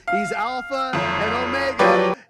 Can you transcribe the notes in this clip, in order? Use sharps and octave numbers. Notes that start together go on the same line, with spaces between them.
F5
F#1 F2
F3 F#3 G4 B4 C#5 D5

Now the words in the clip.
He's Alpha and Omega.